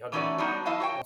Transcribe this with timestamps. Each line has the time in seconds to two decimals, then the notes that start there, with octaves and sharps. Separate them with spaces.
0.12 E3 A3 C#4 D#4 F#4 D5
0.38 F#3 G3 B3 D4 D#4
0.66 F3 E4 D#5 F5 A5
0.80 F#4 C#5 G5